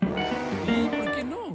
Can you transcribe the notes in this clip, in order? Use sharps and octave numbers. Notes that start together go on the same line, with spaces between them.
G3
F#5
B3
G2
A#3
D4
D5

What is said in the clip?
¿Y por qué no?